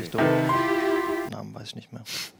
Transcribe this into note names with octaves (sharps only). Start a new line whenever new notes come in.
C3 D#3 A4 B4
E4 F4 G4 C6